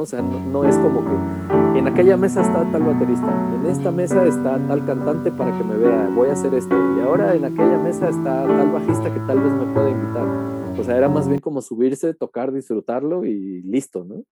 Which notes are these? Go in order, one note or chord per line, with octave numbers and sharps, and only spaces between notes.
F#2
E3 A3 D4 G4
F#2
E3 A3 D4 G4
B2
F#3 A3
B2
F#3 A3
C#3
G3 B3
C#3
G3 B3
F#3
C#4 F#4 B4
F#3
C#4 F#4 B4
E3
A3 D4 G4
E3
A3 D4 G4
A2
G3 C#4
A2
G3 C#4
F#2
C#3 F#3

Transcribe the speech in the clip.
O sea, no, no es como que en aquella mesa está tal baterista, en esta mesa está tal cantante para que me vea, voy a hacer esto, y ahora en aquella mesa está tal bajista que tal vez me pueda invitar. O sea, era más bien como subirse, tocar, disfrutarlo y listo, ¿no?